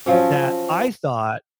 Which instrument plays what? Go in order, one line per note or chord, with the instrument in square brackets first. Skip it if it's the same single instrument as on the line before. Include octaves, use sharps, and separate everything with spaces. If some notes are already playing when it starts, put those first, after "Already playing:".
[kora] F3 F#3 C#4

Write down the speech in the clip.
that I thought